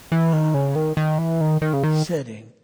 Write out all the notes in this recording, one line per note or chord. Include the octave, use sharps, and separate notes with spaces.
E3
D#3
C#3
D#3
D#3
E3
D#3
D#3
C#3
D#3